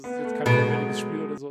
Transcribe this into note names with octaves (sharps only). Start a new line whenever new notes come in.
B3
A3
B2 G#3
F#3